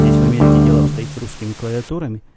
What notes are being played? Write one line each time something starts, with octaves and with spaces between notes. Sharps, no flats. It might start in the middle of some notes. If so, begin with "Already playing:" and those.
Already playing: D2 D3 G3
D2 D3 G3